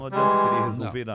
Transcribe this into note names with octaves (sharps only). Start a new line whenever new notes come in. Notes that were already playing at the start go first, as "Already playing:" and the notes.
E3 G3 G#3